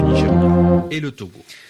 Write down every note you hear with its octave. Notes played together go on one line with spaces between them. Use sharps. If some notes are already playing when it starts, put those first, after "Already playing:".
Already playing: D#2 D#3 G3
C4
F2 F3 C4